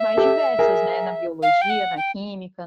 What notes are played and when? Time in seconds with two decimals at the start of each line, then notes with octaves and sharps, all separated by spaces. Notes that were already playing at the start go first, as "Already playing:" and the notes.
Already playing: E5
0.17 G4 A4
0.59 G#4 A#4
1.42 F5
1.61 G5
1.69 F#5
1.97 G5